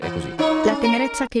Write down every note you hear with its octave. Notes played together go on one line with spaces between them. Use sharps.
E3
A#2 D#4 C#5
C#4
A#4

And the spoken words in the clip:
è così. La tenerezza che